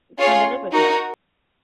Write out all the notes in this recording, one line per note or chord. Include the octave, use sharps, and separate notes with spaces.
C#4 F4 G#4 C#5
D#4 F#4 A#4